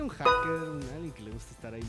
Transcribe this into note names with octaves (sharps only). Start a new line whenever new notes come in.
B4 D#6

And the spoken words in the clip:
un hacker, un, alguien que le gusta estar ahí